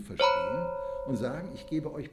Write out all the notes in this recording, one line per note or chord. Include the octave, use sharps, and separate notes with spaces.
C5 C#5 A#5 B5